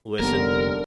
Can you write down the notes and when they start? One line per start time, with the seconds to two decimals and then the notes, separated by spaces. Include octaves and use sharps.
0.19 F1 D#2 D3 G3 A#3 B3 A#4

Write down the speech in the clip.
listen.